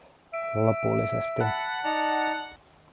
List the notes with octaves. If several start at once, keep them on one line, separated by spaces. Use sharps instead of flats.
E5 D7
F#5 A5 B5
D#4 D5 A5 A#5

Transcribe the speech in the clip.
lopullisesti.